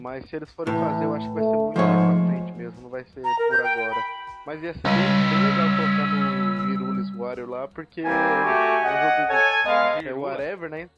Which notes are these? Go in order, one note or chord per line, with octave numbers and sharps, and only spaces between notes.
A2 E3
A3
G#2 F3 A3 C#5
A#5
A#4
G6
G5
G5
B5
C#2 G3 C#4 B4 E6
G3 A#3 C4 G#5
A3 F#4 G4
D#5 F#5
A4 C#5 G#5
G#3 B3 D#5 F5